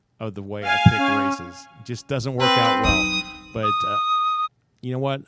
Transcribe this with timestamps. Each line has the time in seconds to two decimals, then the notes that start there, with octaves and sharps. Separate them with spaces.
0.64 F5 G#5
0.96 C#4
2.40 C4 B4
2.84 F#3 D#4 D#6
3.63 D#6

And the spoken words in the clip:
of the way I pick races. It just doesn't work out well. But uh, you know what?